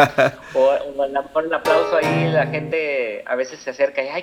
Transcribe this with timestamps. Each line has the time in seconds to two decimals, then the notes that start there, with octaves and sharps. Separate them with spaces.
1.65 D#4 G#4 A4 D5 E5
2.02 C3 D#3 A#3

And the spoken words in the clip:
o, a lo mejor el aplauso ahí la gente a veces se acerca y, ay,